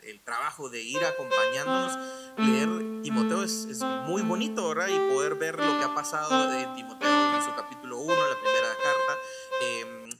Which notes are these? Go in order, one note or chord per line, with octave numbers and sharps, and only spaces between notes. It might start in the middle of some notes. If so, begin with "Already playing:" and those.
C5
C5
C4
A3
A3
C4
A3
G4
D4
C4
D4
C5
C5
C5
C5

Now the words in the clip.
el, trabajo de ir acompañándonos, leer Timoteo es, es, muy bonito, ¿verdad? Y poder ver lo que ha pasado en Timoteo en su capítulo 1, la primera carta. Em,